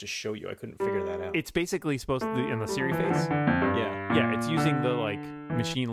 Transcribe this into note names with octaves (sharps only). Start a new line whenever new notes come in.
G3
A3
G3
F3
E3
F3
D3
E3
D3
F2
G2
A#2
D3
E3